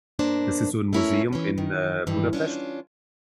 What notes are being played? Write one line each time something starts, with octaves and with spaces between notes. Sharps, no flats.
G2 B2 A#3 D4 C5
A3 C#4 E4 A#4 C#5
E3 C#4
D#3
G2 D#3 E3
C#4 D4 F4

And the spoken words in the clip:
Das ist so ein Museum in äh, Budapest.